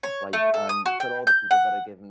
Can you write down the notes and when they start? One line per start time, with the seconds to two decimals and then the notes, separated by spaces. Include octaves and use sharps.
0.03 C#5
0.33 A3
0.54 A4
0.69 D#6
0.86 F#4
1.00 G5
1.27 G6
1.51 F#5